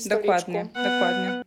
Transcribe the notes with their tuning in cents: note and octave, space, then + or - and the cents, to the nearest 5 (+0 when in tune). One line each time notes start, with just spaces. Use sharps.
B3 +0 F#5 +0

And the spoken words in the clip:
stoliczku. Dokładnie, dokładnie.